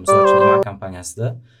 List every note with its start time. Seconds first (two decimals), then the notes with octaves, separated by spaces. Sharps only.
0.08 G3 D5
0.25 C5
0.40 C5